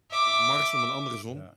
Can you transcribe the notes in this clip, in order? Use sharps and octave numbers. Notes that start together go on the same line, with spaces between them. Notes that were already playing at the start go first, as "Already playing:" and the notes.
E5 D6